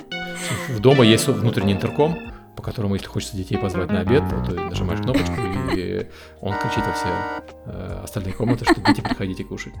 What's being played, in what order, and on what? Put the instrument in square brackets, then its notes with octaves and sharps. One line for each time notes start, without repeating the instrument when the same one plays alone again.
[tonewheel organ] F3 [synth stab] F#5
[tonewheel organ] D3 F3 B3 [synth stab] D5 E5
[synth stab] D#2 [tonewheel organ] A#3 A5
[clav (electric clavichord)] F#4
F3
G#3
F#2
B1
G4
G1
G#2
F2
G4
C3
[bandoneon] D4 D#4 A#4 F#5 A#5 B5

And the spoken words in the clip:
в дома есть внутренний интерком, по которому, если хочется детей позвать на обед, то ты нажимаешь кнопочку, и он кричит во все э, остальные комнаты, что дети приходите кушать.